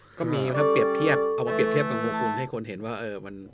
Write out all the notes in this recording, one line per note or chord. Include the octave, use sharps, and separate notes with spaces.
G3 C#4 A4 D5 C#6
E3 A3
A5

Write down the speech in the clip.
ก็มีครับเปรียบเทียบเอามาเปรียบเทียบกับโงกุลให้คนเห็นว่าเออมัน